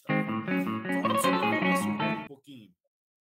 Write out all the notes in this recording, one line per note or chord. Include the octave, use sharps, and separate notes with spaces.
D#3 G#3 C4
A2
F#3 C#4
A2
F#3 C#4
A2 C#5
C5
C#5
F#3 C#4 C5
A4
A2 G#4
D#4
F#3 C#4 E4
C#5
G#2
D#3 A3 A4